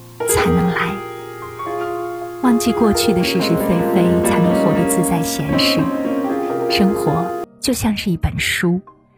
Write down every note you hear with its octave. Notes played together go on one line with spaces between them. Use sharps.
A#4
G#4
G4 A#4
F4 G#4
F4 G#4
G#4
G4
F4 G#4
G4 A#4
A#3 C#4
G#3 C4
G#3
G3 A#3
A#3
F3 G#3
F3 G#3
G3 A#3
D#4
A#3 C#4
A#3 C#4
C#4
C4 D#4
C4 D#4
A#3 C#4
G4
F4 G#4
G4 A#4
A#4
F4 G#4
F4 G#4
F4 G#4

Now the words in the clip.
才能来。忘记过去的是是非非，才能活得自在闲适。生活就像是一本书，